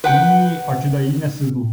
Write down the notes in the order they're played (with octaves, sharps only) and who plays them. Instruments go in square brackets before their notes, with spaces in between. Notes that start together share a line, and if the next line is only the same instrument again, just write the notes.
[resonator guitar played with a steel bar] B4 F#5 G5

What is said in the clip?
E a partir daí, nesses